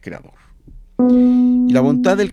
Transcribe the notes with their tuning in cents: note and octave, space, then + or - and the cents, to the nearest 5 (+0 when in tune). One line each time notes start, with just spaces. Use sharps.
B3 +10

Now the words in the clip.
Creador. Y la voluntad del